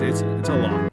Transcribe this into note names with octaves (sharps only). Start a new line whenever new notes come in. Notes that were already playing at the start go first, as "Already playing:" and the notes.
Already playing: G#2 E3
F#2 E3 B4
G#4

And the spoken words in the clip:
like, it's it- it's a long